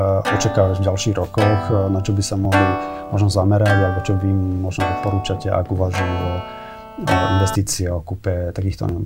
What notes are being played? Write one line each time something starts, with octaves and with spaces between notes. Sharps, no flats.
C#3 G3 B3 D4
G3 B3 E4
E3 G3 D4 F#4
G3 C#4 G4
B2 A3 D4 F#4
B2 F#3 A3
A3 C#4 F#4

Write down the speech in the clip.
očakávať v ďalších rokoch, e, na čo by sa mohli možno zamerať, alebo čo vy možno odporúčate, ak uvažujú o o investície, o kúpe takýchto